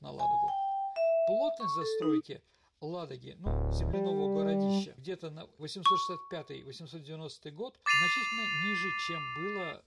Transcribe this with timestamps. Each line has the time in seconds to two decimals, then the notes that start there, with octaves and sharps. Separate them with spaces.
0.19 G#5
0.48 G5
0.96 E5
1.60 C#6
1.81 A4
2.02 D#4
3.46 D1
3.93 G3
5.86 C#6
7.86 D6 A6 C7 D#7 F7